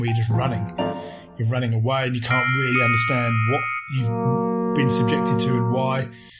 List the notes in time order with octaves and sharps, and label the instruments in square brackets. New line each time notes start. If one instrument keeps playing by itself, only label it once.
[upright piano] G5
E2 F3
G#1 F3 A4 D5 A#5 F7
[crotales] E6 F6 A#6 C7 D7
D#6 C#7 D#7
[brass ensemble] F#3 A#3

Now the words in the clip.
where you're just running. You're running away and you can't really understand what you've been subjected to and why.